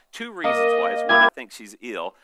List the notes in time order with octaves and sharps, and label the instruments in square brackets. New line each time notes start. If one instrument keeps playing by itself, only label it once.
[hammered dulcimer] A#3 [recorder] D#5
[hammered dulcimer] A#3 E4 G4 [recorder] G#6